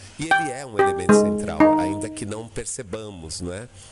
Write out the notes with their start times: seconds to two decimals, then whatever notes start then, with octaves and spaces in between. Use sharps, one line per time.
0.31 G5
0.79 G4
1.09 G#3
1.60 D#4